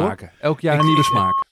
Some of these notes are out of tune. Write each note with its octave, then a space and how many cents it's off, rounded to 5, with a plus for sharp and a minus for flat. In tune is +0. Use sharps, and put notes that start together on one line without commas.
C#6 -35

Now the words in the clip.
smaken. Elk jaar een Ik- nieuwe ik- smaak.